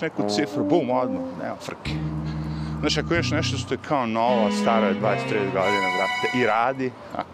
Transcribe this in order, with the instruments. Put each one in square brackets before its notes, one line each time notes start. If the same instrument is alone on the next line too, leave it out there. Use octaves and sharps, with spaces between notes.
[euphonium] G#2
D4
C4
[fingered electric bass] D2 D#3
F#2 B2
[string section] G#3 B3
C3 A#3
F#5 B5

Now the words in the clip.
neku cifru, bum, odmah, nema frke. Znaš, ako imaš nešto što je kao novo, a staro je 23 godine, brate, i radi, aha,